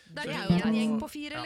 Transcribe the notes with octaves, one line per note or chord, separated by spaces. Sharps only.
F3
F#3
A3